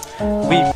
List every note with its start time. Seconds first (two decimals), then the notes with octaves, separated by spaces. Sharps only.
0.20 G#3
0.43 C#3
0.51 F#5